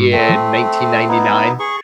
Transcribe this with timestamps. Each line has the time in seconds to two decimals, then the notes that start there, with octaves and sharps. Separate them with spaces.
0.13 A3 C4
1.08 B3 D#4 E4
1.59 G#4 C#6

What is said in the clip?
in 1999.